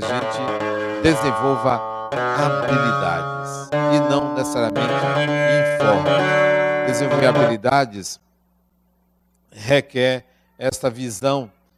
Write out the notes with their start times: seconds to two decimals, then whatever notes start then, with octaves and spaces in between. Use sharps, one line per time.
0.02 A2
0.09 B2
0.21 A2
0.34 A2
0.48 G#2
0.60 G#2
1.05 B2
1.12 A2
2.12 C#3
2.16 B2
2.38 D3
2.42 C#3
2.62 B2
2.68 C#3
3.72 D3
4.76 C#3 E3
4.88 C#3 E3
5.01 C#3 E3
5.15 D3
5.27 D3
5.80 C#3
5.92 D3
6.06 C#3 E3
6.18 D3 F#3
7.11 C#3
7.24 D3
7.35 C#3 E3